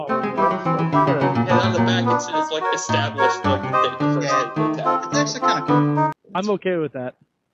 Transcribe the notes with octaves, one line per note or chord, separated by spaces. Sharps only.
A3 C4
G#3
G3 E4 G4
F#3
E3 C4
E3
D3 E4 G4
C#3
C#3 F#3
A#2
A#2 B3 D4
A2
A#2 F#3
B3 D4
D#4
F#4 A#4 C#5
A2 D#4
F#4 A#4 C#5
G2 D4
C3
G4 C5 D#5
D3 D4
G4 C5 D#5
D#3 A3
C4 F4 A4
D3 A3
C4 F4 A4
D3 B3
D#4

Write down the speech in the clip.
Oh, good. that's that's kind of. And on the back it says like established like the date, the first Yeah. date they tagged. It's actually kind of cool. I'm okay with that.